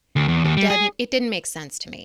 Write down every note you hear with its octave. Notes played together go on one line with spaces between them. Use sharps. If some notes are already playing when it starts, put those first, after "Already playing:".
D2
E2
D#2
G3
G#4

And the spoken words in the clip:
It doesn't it didn't make sense to me.